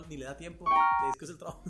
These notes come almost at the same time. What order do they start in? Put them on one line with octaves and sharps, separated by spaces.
C#6 G5 A#5 F6